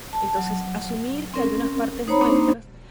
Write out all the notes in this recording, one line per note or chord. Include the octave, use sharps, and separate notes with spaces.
A5
F#3
C4 C#4 A#4
D#4 C5 C#5 A#5 B5
A#3 C4 D4 D#4 C5